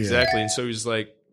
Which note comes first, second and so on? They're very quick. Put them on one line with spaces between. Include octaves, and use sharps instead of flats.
E5 G#6 F#5 A6